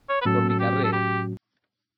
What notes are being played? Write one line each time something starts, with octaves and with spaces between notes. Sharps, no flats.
C#5
B4
A2 F#3 C#4 F#4 A4
A4
G4
A4
G4